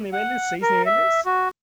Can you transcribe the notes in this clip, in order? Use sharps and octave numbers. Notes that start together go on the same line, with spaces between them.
F#5
A#4
E5
F#4